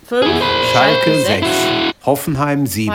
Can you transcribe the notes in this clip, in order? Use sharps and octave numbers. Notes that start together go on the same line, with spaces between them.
E4 G#4
C5 B5
E4 F#4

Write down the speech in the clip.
Fünf. Schalke, sechs. Hoffenheim sieben.